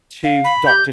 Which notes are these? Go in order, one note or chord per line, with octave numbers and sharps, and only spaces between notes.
F5
B5
G4 G6